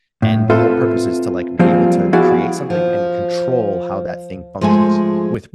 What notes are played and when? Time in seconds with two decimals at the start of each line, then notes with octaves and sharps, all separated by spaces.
0.22 A2
0.50 C4 F4 A4 B4 E5
1.59 F3 G3 A#3 C4 G#4 F5
2.13 B3 E4 F#4 G#4 D5 F5
2.70 F3
4.61 F3 G#3 A3 G#5